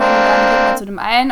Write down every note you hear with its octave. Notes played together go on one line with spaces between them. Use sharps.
A#3 C4 D4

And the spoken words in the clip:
und dann geht man zu dem einen